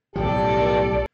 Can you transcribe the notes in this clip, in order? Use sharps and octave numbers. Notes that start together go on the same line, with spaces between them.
B1 A2 F3 G4 A4 D5